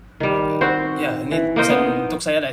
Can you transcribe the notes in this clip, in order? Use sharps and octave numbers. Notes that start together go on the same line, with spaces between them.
D#3 G3
C4 F#4 C5
E3
A#3 D#4 C5 D#5
B3